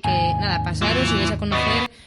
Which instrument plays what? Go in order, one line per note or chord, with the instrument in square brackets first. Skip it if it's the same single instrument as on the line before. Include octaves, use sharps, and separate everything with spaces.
[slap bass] D#2 G#2 C3 [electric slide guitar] G#5
[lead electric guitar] E3 [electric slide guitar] F#3 A#3 F4
[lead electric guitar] C#3 B3 [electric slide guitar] F#4 D5 D#5